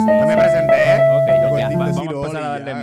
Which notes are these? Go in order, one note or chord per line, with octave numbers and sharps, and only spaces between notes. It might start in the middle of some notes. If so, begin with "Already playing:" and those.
Already playing: A3
D#5
C#2 E5
E5
D#5
C#3 E5
E5
C#2 E5
F3